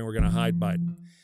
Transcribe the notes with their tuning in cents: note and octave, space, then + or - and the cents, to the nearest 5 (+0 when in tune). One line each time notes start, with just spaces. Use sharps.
F3 -35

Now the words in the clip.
and We're going to hide Biden.